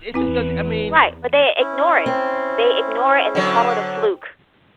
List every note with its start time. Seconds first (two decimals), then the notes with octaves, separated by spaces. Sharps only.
0.14 E2 C4 E4 B4 G#5
1.60 C#4 E4
2.06 C4
3.35 D3 F#3